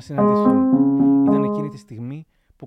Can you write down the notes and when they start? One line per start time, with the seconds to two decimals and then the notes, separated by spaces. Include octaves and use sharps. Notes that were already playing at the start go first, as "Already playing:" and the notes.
0.18 G#3
0.45 C4
0.72 C#3
1.00 C#3
1.27 G#3